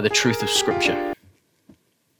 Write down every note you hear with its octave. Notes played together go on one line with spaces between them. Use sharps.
G#4
A#4
G#4
G4
F4
D4